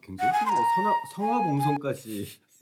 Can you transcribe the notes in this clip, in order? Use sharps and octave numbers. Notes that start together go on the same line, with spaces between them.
F#5
G#5
C6
A#5
G#5
G#5